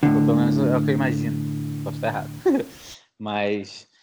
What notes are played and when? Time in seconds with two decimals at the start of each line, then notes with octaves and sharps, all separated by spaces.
0.03 A2 D3